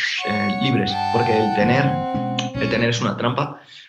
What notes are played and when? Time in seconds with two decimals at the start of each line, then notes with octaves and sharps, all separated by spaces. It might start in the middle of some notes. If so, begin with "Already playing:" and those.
0.19 C#5 F#5 C#6
0.87 G2 G5 A5
1.62 G1 E3 A#3 C4
2.14 B2 G#3 C#4
2.54 B1 A#2 C4 C#4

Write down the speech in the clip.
eh, libres, porque el tener, el tener es una trampa.